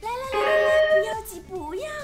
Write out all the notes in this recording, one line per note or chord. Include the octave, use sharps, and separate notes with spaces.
G#4
C#5
D#5